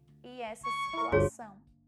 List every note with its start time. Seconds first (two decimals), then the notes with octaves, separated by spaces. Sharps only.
0.64 C#6
0.93 E4 A#4
1.12 G1 D2 F3 F#4 G#4 C#5